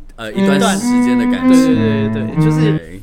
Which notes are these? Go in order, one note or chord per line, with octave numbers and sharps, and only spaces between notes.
G3
B3
C4
A2
D#3